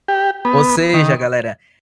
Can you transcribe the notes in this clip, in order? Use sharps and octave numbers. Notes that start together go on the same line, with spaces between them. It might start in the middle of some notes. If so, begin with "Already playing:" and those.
G4
B3
D#3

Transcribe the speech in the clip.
Ou seja, galera,